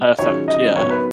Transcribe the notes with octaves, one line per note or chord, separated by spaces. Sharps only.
D#3 F#3 C#4 F4 G#4 C#5
D#5
F#3 B3 D#4 A#4 C#5
B4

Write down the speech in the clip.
Perfect. Yeah.